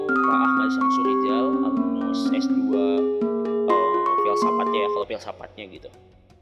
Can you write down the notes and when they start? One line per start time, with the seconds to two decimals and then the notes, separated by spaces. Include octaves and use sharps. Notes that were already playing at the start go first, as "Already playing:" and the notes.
Already playing: G4
0.09 C4 F6
0.16 D#6
0.24 C#6
0.31 C4 D#6
0.45 F6
0.57 C4
0.81 C4 C#6
1.05 G4
1.29 C4
1.53 C#4
1.77 A#3
2.01 C#4
2.26 C4
2.50 C4
2.73 G#4
2.98 G#4
3.21 A#3
3.45 G#4
3.70 F4 C6
3.94 F4
4.06 C#6
4.18 G#4
4.42 A#3 C6
4.67 G#4